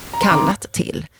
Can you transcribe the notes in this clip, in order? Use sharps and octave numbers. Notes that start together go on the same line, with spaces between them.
A#5
C6
C3 D#3 A#5 D6